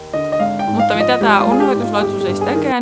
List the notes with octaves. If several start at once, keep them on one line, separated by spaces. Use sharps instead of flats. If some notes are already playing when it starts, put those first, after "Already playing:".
Already playing: D#2
D3 D#5
D#5
G#1 F5
G5
G#2
F5
F3
D#5
G#1 G4
F4
G#1 G#4
G4
G#2 G4
F4
G#4
G1 G4
G4
G2
G#4
D#3